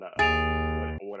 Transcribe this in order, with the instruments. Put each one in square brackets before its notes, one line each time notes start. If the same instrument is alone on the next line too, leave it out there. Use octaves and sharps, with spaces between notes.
[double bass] D#2 [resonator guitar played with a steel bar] G#4 [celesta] A6 D7 F7